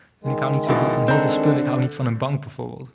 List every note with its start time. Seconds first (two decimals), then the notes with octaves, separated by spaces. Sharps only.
0.24 D#3 G#3
0.67 A#1 B2 E4
1.08 C4 D4 A4 A#5 G6
1.43 D3